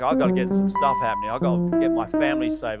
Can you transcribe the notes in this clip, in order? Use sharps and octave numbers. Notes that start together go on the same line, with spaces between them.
C4
F#3
G3
B5
F3
E4
D#4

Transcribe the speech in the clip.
I've got to get some stuff happening. I've got to get my family saved.